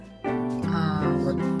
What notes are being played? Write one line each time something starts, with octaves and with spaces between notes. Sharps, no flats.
B2 A3 D4 G4
G2 E3 G3
E2 D3 G3 C4 F4
E3 G3 C4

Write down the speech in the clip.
啊，我